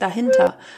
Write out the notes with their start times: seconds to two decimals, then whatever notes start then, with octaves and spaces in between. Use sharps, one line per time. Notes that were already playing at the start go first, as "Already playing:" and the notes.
0.26 C5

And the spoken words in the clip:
dahinter?